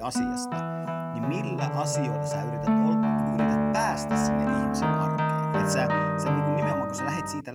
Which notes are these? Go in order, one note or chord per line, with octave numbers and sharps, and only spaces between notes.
B3
E3
E3
C#3
D3
D3
D3
A3
D2
D2
D2
D2
C4
D#3
D#3
G2
D#4
D3
D#4
D#4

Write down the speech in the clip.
asiasta, niin millä asioilla sä yrität, niin kuin yrität päästä sinne ihmisen arkeen? Että sä, sä niin kuin nimenomaan, kun sä lähdet siitä